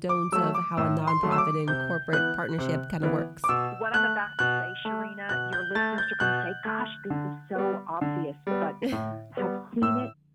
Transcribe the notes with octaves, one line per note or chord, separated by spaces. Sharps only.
D6
F#3 A3 E6
D6
A2 E6
C6
F#3 A3
E6
D6
C3 G6
E3 B3 F#6
C3
E3 B3
D6
B2 E6
A3 F#6
B2 F#6
A3
B2 F#6
G6
A3 A6
G6
B2 F#6
A3
D3
G3 B3
D3
G3 B3
A2
G3 B3
A2 E6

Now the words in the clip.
don'ts of how a nonprofit and corporate partnership kind of works? what I'm about to say, Sharina, your listeners are going to say, gosh, this is so obvious, but have seen it